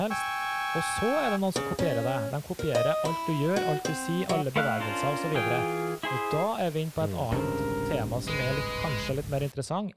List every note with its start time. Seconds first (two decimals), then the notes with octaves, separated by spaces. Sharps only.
0.10 G5 G#5 C#6 E6
1.56 C#3
1.79 C#4
2.59 A#4
2.75 D#5
3.05 E4
3.56 F#4
3.85 C4
4.29 F#3
4.56 A3 E4 F5 F6 F#6
4.80 C#4 D4 F4 A#4 C5
5.34 E3 F4 G#4 G5
6.03 E4 G#4 C5
7.32 D1 G#1 C#2 G2 C#3 C4 A#4
8.27 G#3 B4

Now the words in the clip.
helst. Og så er det noen som kopierer deg. De kopierer alt du gjør, alt du sier, alle bevegelser osv. Og, og da er vi inne på et mm. annet tema som er litt, kanskje litt mer interessant.